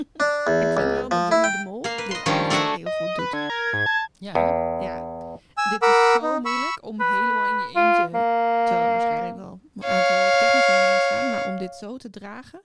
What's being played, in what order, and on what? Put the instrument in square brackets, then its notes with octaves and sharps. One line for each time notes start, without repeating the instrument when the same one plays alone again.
[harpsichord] D4
E2
C#2
F3
E4
G5
[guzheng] A#3 F5
B4
D#5 C6
D#3 F3 G3 C#4 D4
A3 D4 F#4 E5 F#5 G#5
[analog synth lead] D#5
B4
[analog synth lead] D3 [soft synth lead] G#6
[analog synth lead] A#4
G#2
A5
[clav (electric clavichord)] E2
[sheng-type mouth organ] G#5 E6
A#4 F#5 B5 D6 E6
D#4
B5 C#6 E6
[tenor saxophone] B4
F4
A#3
[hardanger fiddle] C#5 F5